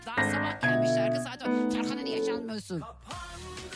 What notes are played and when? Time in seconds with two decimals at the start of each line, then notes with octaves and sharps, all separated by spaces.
0.17 G#1 G#3 A3 D4 A#6
0.63 B2 D3 F4 E5 G#6
1.45 A3 B3 D#4
2.02 F#1 C#4 A4